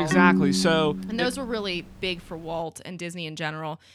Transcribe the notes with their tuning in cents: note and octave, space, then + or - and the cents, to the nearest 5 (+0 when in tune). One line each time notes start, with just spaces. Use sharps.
F#3 +40 C#4 +0 F#4 +0